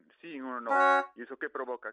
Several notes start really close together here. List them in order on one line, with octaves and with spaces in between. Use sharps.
C#4 F#4 C#5